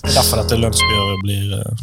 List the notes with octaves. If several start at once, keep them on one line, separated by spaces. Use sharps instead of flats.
E1 F7
C6